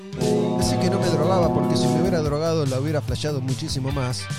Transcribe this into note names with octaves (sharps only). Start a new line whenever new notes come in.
B2 F3 G#3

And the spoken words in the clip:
Pensé que no me drogaba porque si me hubiera drogado la hubiera flasheado muchísimo más,